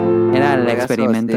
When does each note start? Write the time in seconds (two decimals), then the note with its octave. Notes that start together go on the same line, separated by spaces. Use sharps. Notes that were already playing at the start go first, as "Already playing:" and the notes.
Already playing: A2 F3 C4 F4 A4
0.28 F#4